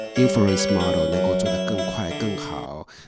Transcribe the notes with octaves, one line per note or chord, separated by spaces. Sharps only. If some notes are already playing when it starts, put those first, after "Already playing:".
Already playing: A2
G3 C#5
G3 B4
C#5
B4
C#4
F#2
E4
E4
D3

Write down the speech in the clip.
inference model 能够做得更快更好。